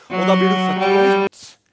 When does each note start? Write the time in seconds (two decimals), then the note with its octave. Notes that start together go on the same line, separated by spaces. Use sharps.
0.10 F#3
0.79 G3